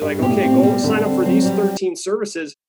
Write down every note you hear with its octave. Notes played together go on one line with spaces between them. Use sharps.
G2 G3
B2 G4
A2
C4
B2
G3
D3 G3
C4
F#3 C4
G3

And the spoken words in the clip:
Like, okay, go sign up for these 13 services.